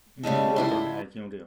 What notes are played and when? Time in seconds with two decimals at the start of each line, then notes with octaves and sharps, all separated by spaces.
0.23 C#3 G3 G#3 A4
0.56 F3 E4 C6